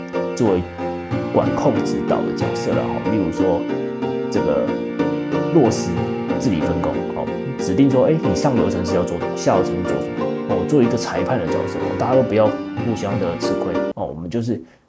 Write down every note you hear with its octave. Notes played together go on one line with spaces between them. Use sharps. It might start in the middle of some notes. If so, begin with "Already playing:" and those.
Already playing: F3 C4 A#4 D5
F3 C4 A#4 D5
F2 F3 C4
F2 F3 C4
A#2 F3 D4
A#2 F3 D4
D3 G3 A#3 F4
D3 G3 A#3 F4
A#2 F3 A#3 F4
A#2 F3 A#3 F4
F3 D4 A#4
F3 D4 A#4
C3 A#3 G4
C3 A#3 G4
F3 A#3 D4 A#4
F3 A#3 D4 A#4
D3 F3 D4 A#4 D5
D3 F3 D4 A#4 D5
A#2 F3 A#3 G4
A#2 F3 A#3 G4
F2 C3 F3 D4 A#4
F2 C3 F3 D4 A#4
F3 A#3 G4
F3 A#3 G4
G3 A#3 G4
G3 A#3 G4
C3 A#3 D4 G4 C5
C3 A#3 D4 G4 C5
F3 C4 G4 A#4 D5
F3 C4 G4 A#4 D5
D3 F3 A#3 F4 D5
D3 F3 A#3 F4 D5
D3 A#3 G4 C5
D3 A#3 G4 C5
F3 C4 A#4 D5
F3 C4 A#4 D5
G2 F3 C4 G4 A#4
G2 F3 C4 G4 A#4
G3 D4 G4 D5
G3 D4 G4 D5
A#2 F3 C4
A#2 F3 C4
G3 D4 F4 A#4 D5
G3 D4 F4 A#4 D5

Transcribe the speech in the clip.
作为管控指导的角色了哈，例如说这个落实。治理分工，哦，指定说，哎，你上游城市要做什么，下游城市做什么，哦，我做一个裁判的角色，哦，大家都不要互相的吃亏，哦，我们就是